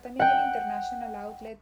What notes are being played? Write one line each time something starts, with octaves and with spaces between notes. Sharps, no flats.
F#5 G5